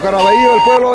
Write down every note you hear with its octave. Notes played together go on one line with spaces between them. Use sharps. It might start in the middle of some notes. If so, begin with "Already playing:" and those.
A#5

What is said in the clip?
Caraballo, el pueblo